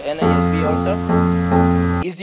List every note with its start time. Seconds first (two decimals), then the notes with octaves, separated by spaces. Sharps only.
0.22 F2 F4
0.65 F2
1.09 F2
1.51 F2